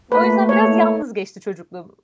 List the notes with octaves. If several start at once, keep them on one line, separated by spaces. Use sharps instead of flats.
A3 A#3 B4
C#5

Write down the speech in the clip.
O yüzden biraz yalnız geçti çocukluğum.